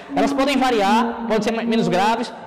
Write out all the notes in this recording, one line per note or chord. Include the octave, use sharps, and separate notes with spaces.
C#4
A#3
G#3
A#3